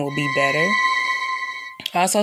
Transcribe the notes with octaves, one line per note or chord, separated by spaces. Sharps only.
C6 B6 C#7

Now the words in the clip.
will be better. Also,